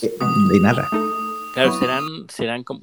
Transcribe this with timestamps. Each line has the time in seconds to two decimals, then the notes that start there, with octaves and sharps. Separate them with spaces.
0.21 G#3 B3 F#4 D#6
0.92 A3 D#4 A4
1.64 F#3 B3 E4 C#6
1.82 D#6